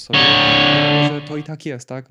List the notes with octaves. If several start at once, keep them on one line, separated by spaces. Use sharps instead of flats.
D3 C#5